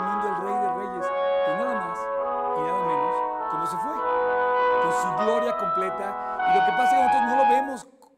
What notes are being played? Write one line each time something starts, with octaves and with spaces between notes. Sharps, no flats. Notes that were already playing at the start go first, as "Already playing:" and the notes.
Already playing: A3 C#4 E4 G#4
B3 F#4
G#3 C#4 F#4 C#5
A3 E4 C#5
B3 E4 G#4
B4
A3 D#4 F#4
A3 E4 A4
A4
G#3 D#4 F#4 B4
G#3 B3 D#4 F#4
B3 E4 D#5
E5
G#3 B3 F#4
A3 D#4 F#4 F#5
B3 D#4 F#4 G#5